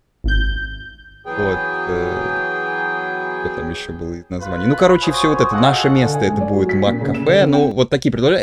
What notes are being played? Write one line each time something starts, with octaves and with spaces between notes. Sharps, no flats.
G#1 G6
E3 F#3 B3 G#4 G5
F4 B4
F#4 C5 C#5 G#5 C#6 D#6
F4 F#4 G#4 A4 D#5 F#5
D3
G#5
G#2
D5
F#3
B6
A#2
C#3
E7
D3
C4
G5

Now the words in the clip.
Вот. Э, что там еще было из названий. Ну, короче, все вот это. Наше место это будет Мак-кафе. Ну, вот такие предложения.